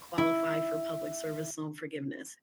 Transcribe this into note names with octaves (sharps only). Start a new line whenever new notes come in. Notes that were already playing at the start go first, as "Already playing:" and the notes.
E4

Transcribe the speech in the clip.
qualify for public service loan forgiveness.